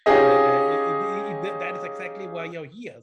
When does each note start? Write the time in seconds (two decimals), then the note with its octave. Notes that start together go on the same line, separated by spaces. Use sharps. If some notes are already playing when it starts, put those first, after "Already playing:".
0.06 C#4 D#4 F4 G4 G#4 D#5